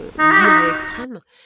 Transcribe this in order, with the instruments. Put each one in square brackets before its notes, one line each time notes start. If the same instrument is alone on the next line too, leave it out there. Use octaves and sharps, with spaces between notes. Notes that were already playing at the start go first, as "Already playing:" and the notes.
[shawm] D#4
G4
F#4
D#4